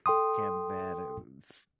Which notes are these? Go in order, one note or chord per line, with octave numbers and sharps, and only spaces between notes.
A4 G5 C6 D#6